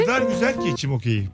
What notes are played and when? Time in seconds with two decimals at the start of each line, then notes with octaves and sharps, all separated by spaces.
0.18 A#3 C5
0.58 F4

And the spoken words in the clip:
kadar güzel ki çim okeyi.